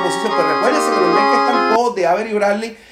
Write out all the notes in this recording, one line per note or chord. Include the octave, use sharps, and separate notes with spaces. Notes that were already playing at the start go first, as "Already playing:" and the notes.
Already playing: C#4 G4 A#5 C#6
C#4 G#4 C6 D#6
C#6
A#3 D#4 G4 C6 D#6
C6 D#6
C#4 G#4
C#6
C4 F4 G#4 C6 D#6